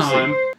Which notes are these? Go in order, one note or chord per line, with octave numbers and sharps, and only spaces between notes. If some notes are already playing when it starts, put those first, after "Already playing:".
C5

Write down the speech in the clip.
time.